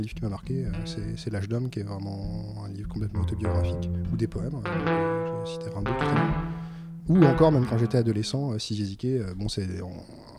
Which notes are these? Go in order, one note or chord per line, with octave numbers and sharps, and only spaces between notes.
E3
F3
F3
E3
E3
F3
F3
G#2
F2
E2
F2
F2
E3
E3
F3
E3
D3
E3
B2
C3
D3
E3
E3
F3
D3
E3
E3
B2
A2
G#2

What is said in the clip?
livre qui m'a marqué, euh, c'est L'âge d'homme, qui est vraiment un livre complètement autobiographique, ou des poèmes. euh, donc, euh, je citais Rimbaud tout à l'heure. Mm. Ou encore, même quand j'étais adolescent, si j'hésitais, bon, c'est,